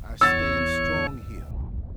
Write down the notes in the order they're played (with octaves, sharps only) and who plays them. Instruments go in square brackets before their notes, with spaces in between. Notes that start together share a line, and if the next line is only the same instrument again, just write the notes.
[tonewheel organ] E2 C#5 [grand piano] E6 A6